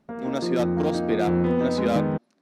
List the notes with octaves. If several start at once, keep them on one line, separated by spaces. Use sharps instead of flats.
A#3
D#4
F3
F2
A#3
D#4
F3
F2
B3
D#4
G#3
D#3